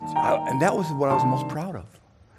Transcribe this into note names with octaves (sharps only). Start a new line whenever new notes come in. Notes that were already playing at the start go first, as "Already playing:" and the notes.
Already playing: D#3 G3 A#3 A5
G5 A#5
C3 D#3 G3 D4 A5 C6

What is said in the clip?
I, and that was what I was most proud of.